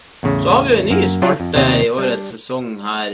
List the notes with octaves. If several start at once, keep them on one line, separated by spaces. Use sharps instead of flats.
E2 A2 C#3
F#2 A#3
F#3 G3 D4 F4 G4
F2
D#2 C3 C4 D#5
G3 D4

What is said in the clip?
Så har vi jo en ny spalte i årets sesong her.